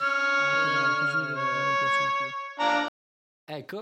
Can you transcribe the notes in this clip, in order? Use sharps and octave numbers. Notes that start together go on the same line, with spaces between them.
C#5 F6
C#5
D4 F5 A#5